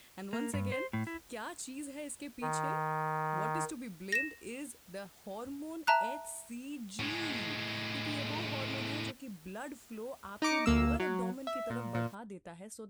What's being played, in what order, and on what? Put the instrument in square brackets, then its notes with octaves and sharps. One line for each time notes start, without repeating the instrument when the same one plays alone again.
[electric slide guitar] A#3
G2
C5
A2
E4
[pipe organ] D#3
[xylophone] A#6 E7
E5 A5 A#5 F#6
[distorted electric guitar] A2 G#3
[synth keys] D#4 A#5 D6 C#7
D2 A#3 E6
F#3
E5
A#2
A#2